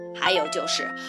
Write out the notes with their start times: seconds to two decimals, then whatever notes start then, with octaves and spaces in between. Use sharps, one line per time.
0.26 F#5
0.36 A4
0.45 E5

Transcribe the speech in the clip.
还有就是，